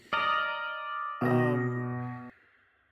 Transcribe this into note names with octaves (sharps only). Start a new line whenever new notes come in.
D5 D#5 A#5 F6
B2 A#6